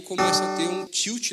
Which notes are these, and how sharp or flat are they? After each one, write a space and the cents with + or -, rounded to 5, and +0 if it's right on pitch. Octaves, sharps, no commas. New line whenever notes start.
G3 -35 D4 +35 A4 -35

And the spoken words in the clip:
começo a ter um tilt